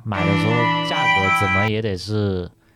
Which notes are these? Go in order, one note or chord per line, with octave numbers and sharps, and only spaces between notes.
E3 D4
B5
G5
E4